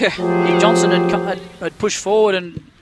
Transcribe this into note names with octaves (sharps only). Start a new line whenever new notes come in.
F3 F#3 A3 G4 G#4 C5